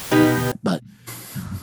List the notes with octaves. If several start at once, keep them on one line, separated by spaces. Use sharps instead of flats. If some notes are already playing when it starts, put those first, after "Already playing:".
B2 B3 D#4 G4